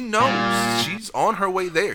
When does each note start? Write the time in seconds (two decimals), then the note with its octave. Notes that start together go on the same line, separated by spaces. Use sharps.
0.20 A#2 G3 G#6 A6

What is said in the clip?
knows she's on her way there.